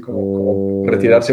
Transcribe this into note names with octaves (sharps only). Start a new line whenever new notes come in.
G2